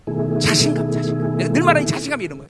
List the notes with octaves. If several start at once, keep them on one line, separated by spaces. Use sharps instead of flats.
B2 D#3 A3 E4 G#4